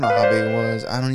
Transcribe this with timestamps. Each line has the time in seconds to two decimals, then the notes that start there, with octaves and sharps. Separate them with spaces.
0.03 F5
0.10 B4
0.17 D5
0.23 C5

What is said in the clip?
know how big it was. I don't